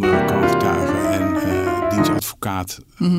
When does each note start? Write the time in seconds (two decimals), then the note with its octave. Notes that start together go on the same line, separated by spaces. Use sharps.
0.03 F#4
0.12 C3 E3 G3 A#3 G4
0.28 F#4
0.43 F4
0.81 C#4
0.89 D4
0.97 D#4
1.05 E4
1.20 D#4
1.36 D4
1.51 F#4
1.67 F4
1.82 E4
1.97 D3 F3 G#3 D#4